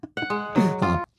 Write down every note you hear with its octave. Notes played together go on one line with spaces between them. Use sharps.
F#5
G#3
F#3
F4